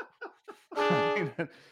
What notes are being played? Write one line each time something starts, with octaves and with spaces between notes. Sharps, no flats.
D4 G#4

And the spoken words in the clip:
I mean,